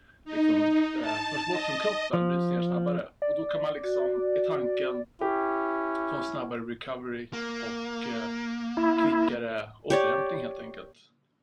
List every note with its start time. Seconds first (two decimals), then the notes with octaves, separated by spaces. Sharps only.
0.25 D#4
1.01 A5
1.50 D#5
2.13 F3
3.22 D5
3.84 F#4
5.21 C#4 E4 G4
7.33 A#3
8.77 E4
9.90 G4 C#5 D5